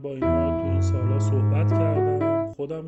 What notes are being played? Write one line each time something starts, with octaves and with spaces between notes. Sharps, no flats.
E2 E4
F#2
G#2
E4
F#4
E4